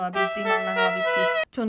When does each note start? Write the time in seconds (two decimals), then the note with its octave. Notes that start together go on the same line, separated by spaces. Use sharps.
0.15 G4 E5
0.46 A4
0.77 A#4
1.06 B4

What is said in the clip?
aby vždy mal na hlavici čo